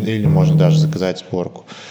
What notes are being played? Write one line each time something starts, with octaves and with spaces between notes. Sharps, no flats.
D#3 G3 D4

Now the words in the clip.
Или можно даже заказать сборку.